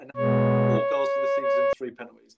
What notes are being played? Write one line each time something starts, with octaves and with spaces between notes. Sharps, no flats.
B2 G#3 B3 C#5
C#5